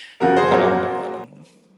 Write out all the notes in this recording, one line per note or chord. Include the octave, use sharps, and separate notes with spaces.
F2 C#3 F3 F#4 A#4
G#4 C5
A#2 F#3 A#3 F#4 A#4